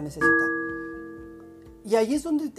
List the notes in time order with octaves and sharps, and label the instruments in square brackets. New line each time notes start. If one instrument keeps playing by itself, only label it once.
[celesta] E4 A#4 D6 G#6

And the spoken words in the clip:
necesitar. Y ahí es donde